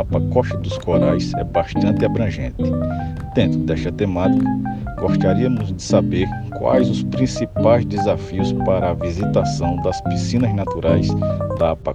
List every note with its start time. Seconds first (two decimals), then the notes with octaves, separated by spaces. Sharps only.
0.10 G2 D#3 B3
0.51 D5
0.71 C5
0.92 C3 F3 B3 D4 D5
1.02 C5
1.10 D5
1.34 F5
1.55 G5
1.75 G2 D#3 G#3 B3 D4 G#5
2.59 F2 D#3 B3 C5
2.73 D5
2.82 D#5
2.91 F5
2.99 G5
3.41 D#3 B3 D#4
4.24 B2 G#3 C4 G5
4.46 G#5
4.65 G5
4.87 F5
4.98 D5
5.08 D#3 G3 D4 D#5
5.21 G5
5.28 F5
5.90 B2 G#3 D4
6.22 G#5
6.32 G5
6.52 F5
6.73 C3 G3 B3 D#4 D5
7.15 D5
7.36 D#5
7.56 G2 D3 G#3 D4 D#5
7.98 G5
8.39 B2 G3 B3 G#5
8.60 G5
8.81 F5
9.01 D5
9.22 D3 G#3 B3 F5
9.43 F5
9.64 G5
9.78 G#5
9.91 G5
10.06 G#2 F3 C4 F5
10.47 G4
10.67 B4
10.88 G2 D#3 G3 B3 D#4 C5
11.09 G#4
11.22 D#5
11.30 D5
11.41 D5
11.50 C5
11.61 D5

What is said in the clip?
APA Costa dos Corais é bastante abrangente. Dentro desta temática, gostaríamos de saber quais os principais desafios para a visitação das piscinas naturais da APA